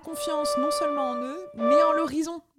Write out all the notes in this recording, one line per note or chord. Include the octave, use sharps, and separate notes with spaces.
D5
D5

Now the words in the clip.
confiance non seulement en eux, mais en l'horizon.